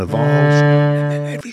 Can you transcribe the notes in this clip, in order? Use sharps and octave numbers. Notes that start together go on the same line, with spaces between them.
D3